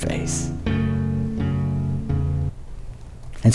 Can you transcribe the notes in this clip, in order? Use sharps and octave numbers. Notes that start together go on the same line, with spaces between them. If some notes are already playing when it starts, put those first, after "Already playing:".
Already playing: E2 C#3
F#2 C#3 A3
F#2 C#3
E2 C#3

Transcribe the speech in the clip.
face. And